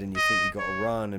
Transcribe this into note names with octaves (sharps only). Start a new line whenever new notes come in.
D#5
C#5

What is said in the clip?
and you think you got to run,